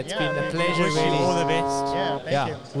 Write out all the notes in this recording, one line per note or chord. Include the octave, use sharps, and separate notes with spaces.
C5
C6
C#3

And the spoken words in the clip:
It's Yeah, been a thank We you. pleasure, wish really. you all the best. Yeah, thank yeah, you.